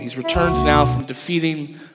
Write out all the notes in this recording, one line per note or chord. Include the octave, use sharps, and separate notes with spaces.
E4
C#2 F#4
A#3
B2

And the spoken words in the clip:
He's returned now from defeating